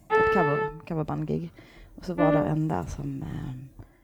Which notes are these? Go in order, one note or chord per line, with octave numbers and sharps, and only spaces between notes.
A4
D4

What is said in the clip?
ett cover, coverband-gig. Och så var det en där som